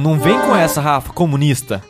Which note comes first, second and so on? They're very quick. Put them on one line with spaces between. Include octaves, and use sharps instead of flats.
G4 D4 G#3 C5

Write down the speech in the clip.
Não vem com essa, Rafa, comunista.